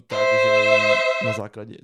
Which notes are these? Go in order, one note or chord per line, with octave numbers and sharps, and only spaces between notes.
C5 E5